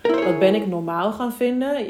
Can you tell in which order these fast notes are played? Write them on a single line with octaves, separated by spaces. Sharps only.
A#4 E4 C5 C#5 G#4